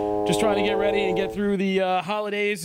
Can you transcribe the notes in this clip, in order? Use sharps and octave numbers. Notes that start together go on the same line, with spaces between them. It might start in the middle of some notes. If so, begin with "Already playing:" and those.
Already playing: G#2
G#2
A2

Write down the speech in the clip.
just trying to get ready and get through the uh, holidays.